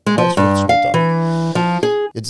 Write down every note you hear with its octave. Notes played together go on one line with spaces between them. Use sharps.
G#3
F3
G2
F5
E3
F3
G#4